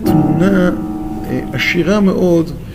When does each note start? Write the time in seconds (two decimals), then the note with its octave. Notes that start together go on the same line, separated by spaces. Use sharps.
0.03 B1 A2 D#3